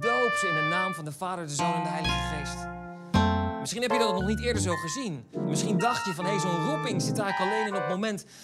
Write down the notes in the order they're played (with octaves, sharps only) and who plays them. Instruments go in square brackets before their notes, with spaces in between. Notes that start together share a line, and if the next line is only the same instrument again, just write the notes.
[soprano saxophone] D5
[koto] F3
[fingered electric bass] B1 [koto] F4 G#5
[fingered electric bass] F2 G3 A#3 [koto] A3 C4
[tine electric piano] A4 C#5 F5 A5 C6
D2 F#6
G2
C6 A6 A#6
[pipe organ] D3 F3 F#3 G#3 A#3 E4
A#5 E6 F6
D#3 A4 A5 D6
B2 D3 D#3 G#3 C4
G5 G#5 A#5 B5
B4 C5 D5 F#5